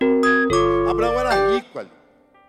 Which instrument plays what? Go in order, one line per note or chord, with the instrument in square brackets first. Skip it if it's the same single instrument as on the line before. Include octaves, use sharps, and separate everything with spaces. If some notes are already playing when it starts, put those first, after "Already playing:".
[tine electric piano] C4 A#4 [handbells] F#4
[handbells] D#6 [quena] G#6
[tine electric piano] G1 [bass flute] F4 [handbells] A4 D6 [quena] C#5
[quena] D5
[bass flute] G4 [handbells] G5 G6